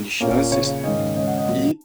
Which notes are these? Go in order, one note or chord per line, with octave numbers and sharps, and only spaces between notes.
A#2 A#3 C#4
C#3 A#3 C#4 C#5
G#2 D#3 A#3 C#4 D#5
C#3 G#3 C#4 D#5
F#5
D#5
A#2 F#3 A#3 C#4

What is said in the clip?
de chances, e